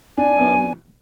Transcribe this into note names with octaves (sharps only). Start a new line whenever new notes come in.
D4 G#5
B3